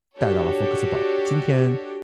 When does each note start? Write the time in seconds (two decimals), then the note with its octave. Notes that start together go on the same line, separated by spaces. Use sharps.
0.17 D4 F#4 G4 A4 C#5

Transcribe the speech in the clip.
带到了福克斯堡。今天，